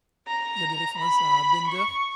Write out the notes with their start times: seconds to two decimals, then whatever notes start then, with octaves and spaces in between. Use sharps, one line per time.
0.28 A#5
0.98 B5
1.68 C#6